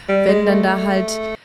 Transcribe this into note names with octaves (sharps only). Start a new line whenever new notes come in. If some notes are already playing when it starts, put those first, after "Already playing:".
G3
G#3
A3